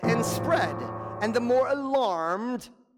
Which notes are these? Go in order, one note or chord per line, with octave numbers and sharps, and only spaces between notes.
B1 E2 A2 F3